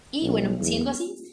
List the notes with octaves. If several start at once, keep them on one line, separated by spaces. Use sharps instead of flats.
B1
E2